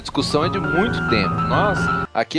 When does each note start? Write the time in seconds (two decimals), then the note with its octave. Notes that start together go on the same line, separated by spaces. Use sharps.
0.19 F1 C#6
0.30 D6
0.41 C#3 D#6
0.54 E6
0.64 F#3 F6
0.75 G6
0.87 E2 F#6
0.97 F6
1.09 F1 E6
1.24 D#6
1.32 E2
1.38 E6
1.53 C#3 F#6
1.64 F#6
1.76 F1 F6
1.87 E6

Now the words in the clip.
discussão é de muito tempo. Nós, aqui